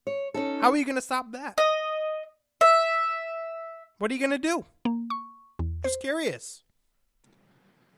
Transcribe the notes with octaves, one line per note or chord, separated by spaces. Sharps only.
C#5
C#4 D#4 A4
D#5
E5
A#3
C#6
E2
C5